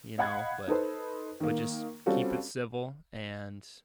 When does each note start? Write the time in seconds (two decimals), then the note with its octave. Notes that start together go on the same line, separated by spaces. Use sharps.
0.18 D#5 F5 F#5 B5 F#6 G#6
0.68 D#4 A4 B4 C5
1.40 D#3 A#3
2.06 G3 C4 C#4 F4 F#4 A4